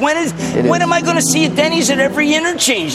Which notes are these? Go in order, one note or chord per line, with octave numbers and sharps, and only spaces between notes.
E3
G3 B3
E3
G3 B3
C#3
E3 B3
C#3
E3 B3
F#3
B3 E4
F#3
B3 E4
G3
B3 D4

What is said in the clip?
When is it when is. am I going to see a Denny's at every interchange?